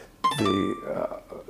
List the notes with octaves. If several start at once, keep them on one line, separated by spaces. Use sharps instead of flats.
C6
A5
E5
D6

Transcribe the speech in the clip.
the uh,